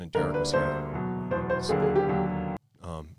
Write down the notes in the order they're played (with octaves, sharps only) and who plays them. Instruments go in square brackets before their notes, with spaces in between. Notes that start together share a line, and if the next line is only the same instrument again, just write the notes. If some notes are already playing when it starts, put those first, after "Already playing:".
[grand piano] D2 D3 G3 A#3 D4 [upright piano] A#4
[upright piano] B4
[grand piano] D2 D3 G3 A#3 D4 [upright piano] C5
[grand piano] E2 B2 F#3
[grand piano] E2 B2 F#3 [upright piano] C5
[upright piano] C5
[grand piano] D#2 D3 F#3 A#3 [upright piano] G#4
[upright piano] G#4
G4
[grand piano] D#2 D3 F#3 A#3